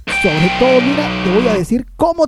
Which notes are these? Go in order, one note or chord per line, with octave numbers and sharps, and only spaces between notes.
B1 G5